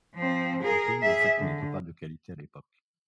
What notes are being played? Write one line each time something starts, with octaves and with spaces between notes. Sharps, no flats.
F3 C4
G#4 A#4
G#4 E5
D3